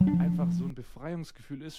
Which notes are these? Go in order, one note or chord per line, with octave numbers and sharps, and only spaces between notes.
F#3
D4
F3